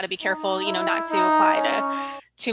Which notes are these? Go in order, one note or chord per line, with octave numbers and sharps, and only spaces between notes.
D#4
E4
D#4
C#4